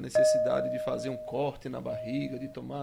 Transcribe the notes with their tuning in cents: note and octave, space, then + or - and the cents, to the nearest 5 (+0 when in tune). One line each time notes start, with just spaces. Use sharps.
D#5 -10
D#5 +15